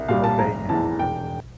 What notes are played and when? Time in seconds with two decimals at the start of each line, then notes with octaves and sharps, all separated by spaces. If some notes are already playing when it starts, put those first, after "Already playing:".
Already playing: C2 E5
0.08 A#2 G3 F5
0.24 A5
0.39 F1 A#5
0.69 E2 E3 A5
0.99 E1 G5